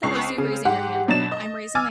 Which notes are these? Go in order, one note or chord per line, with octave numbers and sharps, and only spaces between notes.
C#2 C#6 C7
C#3
G#2 G4 F#5
B2 F#3 D4 D#4 A6 E7
D#5
G#5 D6 E6 F6 G#6 A6